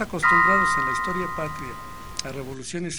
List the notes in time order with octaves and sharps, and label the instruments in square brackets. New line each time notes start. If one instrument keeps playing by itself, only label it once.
[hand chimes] B5 C6 D#6 F6 A#6 B6